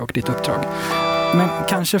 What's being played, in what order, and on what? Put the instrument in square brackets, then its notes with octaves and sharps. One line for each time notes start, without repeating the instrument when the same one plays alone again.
[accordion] E3 G3
[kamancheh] E5 D6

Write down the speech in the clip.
och ditt uppdrag. Men kanske